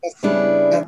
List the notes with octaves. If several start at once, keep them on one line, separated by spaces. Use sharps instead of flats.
C#3 G3 B3 D4 E4 G#4